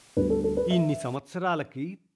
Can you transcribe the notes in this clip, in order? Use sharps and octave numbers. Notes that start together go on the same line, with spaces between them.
D2 D3 G3 B3 B4
A4
A4
B4
E5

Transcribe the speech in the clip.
ఇన్ని సంవత్సరాలకి